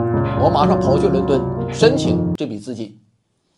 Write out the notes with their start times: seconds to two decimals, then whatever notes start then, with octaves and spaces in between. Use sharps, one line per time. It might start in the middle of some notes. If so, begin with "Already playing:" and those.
Already playing: A#2
0.13 C#2
0.37 C#2
0.61 F#3
0.84 C#2
1.09 F#3
1.32 C3
1.57 A#3
1.81 D#3
2.04 F2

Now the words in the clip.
我马上跑去伦敦申请这笔资金。